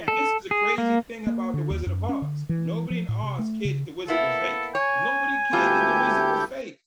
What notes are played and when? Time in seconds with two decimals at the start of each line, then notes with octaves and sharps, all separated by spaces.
0.08 A4
0.51 G#4
0.78 A#3
1.27 A#3
1.54 D3
1.71 D#2
1.87 F#2
2.09 C#4
2.22 D3
2.49 E3
2.90 F3
3.09 A2
3.23 C3
3.39 A3
3.65 C#3
4.08 A#3 B3 E4 A4
4.75 C#5 G#5
5.53 D2 G3 B3 E4 F4 G4 A4 G6